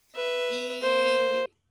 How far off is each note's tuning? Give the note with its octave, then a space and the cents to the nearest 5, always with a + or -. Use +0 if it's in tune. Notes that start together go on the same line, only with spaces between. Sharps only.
B4 +0 E5 +5
A#3 +0 C5 +0